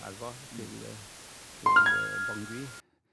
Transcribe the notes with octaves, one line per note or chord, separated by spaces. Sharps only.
C6
F6
G#6